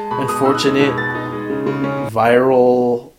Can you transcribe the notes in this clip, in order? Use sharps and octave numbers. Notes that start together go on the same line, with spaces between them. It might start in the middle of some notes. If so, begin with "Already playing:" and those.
Already playing: G#3 A5
B2 B5
B2 D#6
D#4 E6
F#6
G#3 G#6
B2
B2 A6
D#4
G#3
C#3
C#3
C#4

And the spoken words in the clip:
unfortunate viral